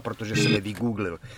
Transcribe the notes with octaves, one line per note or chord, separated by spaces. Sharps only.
C3 D#3 A3 D#4 G#4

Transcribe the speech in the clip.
protože jsem je vygooglil.